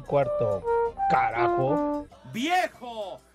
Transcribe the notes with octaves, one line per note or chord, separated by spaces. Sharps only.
D5
A#4
G5
F4
D4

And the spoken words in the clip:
cuarto. Carajo. ¡Viejo!